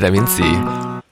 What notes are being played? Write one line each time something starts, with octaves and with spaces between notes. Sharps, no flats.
F#3 C#6
B2 D#6
B2 D#6